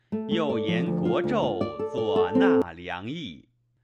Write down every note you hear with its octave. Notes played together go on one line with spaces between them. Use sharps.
A3
A3
D5
F3
D2
F4
D2
F4
D5
A4
D5
A4
C4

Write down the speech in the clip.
又言国纣左纳良义，